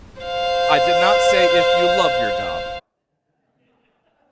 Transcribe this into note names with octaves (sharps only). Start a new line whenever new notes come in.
C5 F5